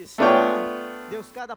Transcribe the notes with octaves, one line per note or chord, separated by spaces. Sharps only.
A3 B3 D4 F4 C#5 G5